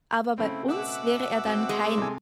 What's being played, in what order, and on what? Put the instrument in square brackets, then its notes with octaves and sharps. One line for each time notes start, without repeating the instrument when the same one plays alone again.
[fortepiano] C#3 A3 C4 [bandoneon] E4
[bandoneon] B2 D6 E6 [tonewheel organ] E5 F#5
[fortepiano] C4 F#4
[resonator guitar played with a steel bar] G#3
[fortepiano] C3 A4 G#5 [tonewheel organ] B3 D4 E4